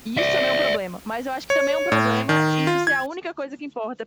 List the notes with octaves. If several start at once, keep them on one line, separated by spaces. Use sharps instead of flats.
D5 E5
C#5
A2
D#3
F4
G#6